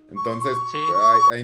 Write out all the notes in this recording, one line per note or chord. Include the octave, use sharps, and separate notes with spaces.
C#6
C6
C#6